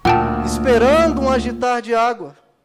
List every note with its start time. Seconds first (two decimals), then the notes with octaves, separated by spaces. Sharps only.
0.05 D2 A#2 F#5 G5 A5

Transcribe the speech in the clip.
esperando um agitar de água,